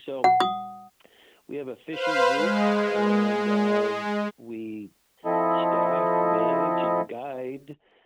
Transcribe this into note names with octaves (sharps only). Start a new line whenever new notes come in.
F#5
D#6
B4 C5 F5
G#3
F3 C4 E4 A4 D#5